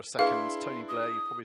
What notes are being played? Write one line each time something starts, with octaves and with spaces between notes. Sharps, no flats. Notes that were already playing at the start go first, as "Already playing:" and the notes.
D4 E4 G#4 B4 F5 C6
D#6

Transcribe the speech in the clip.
a second, Tony Blair, you probably,